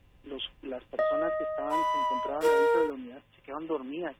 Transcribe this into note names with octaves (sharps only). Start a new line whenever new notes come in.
D#5
B5
A#4